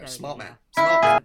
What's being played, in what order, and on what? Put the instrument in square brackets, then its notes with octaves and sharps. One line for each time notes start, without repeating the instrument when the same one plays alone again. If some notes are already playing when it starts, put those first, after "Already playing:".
[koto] E4 [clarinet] B5
[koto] A#2 G#4 [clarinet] G#5